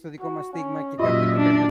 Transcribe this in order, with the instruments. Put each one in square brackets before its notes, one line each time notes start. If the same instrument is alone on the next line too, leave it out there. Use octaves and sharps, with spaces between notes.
[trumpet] F#4
C#4
[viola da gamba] F#2 A#2 [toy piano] F4 G4 [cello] D#5 [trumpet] E5
[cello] D4